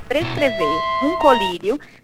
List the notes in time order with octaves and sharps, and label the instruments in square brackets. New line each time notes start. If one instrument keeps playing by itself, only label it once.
[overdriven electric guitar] B2 E4
E5
[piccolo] C6
A#5